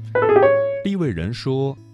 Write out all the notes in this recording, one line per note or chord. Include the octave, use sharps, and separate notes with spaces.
B4
A4
G#4
G4
C#5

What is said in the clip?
立位人说